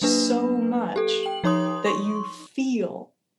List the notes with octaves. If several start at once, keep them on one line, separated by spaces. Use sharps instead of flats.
F#3 A#3 D4 B4
G4 A4
G5 F#7
F3 D#4 C#5 C6 D#6
C6 C#6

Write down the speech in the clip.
so much that you feel